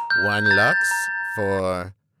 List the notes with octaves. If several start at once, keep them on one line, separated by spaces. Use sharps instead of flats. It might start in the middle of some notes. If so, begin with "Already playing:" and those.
Already playing: A#5
F6 G6
G6
A#5 A6
A#5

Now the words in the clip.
one lux for